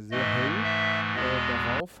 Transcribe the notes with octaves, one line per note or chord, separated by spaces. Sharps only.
G#2 E3 A3 D#5
E5
E2 B2 G#3 B3 D#5